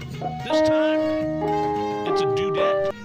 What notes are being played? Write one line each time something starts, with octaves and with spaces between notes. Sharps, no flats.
F#5
D#4
G#4
G4
D5